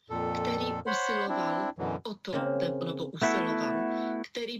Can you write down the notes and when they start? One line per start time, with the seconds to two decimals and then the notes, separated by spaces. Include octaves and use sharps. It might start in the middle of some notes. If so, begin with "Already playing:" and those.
0.10 F2 A#2 A4
0.87 C5 C#5 F#5 B5 C6
1.28 C4 D4 E4
1.79 F#2 B2 D3 E3 F#3
2.33 C#3 A#3 C4
3.22 A3 B3 E4 F#4 A4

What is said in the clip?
který usiloval o to, nebo usiloval, který